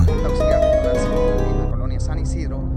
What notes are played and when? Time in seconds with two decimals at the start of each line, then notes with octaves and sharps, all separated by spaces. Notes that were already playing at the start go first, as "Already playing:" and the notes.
0.07 D#3 G#3 B3 A#4
0.18 B4
0.29 B4
0.40 D#5
0.51 E5
0.62 D#5
0.73 C#5
0.84 B4
0.95 E2 C#3 G#3 B3 D#4 C#5
1.05 D#5
1.12 A#4
1.16 B4
1.28 G#4
1.38 G4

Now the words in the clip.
Junta auxiliar de Tonancintla, en la colonia San Isidro,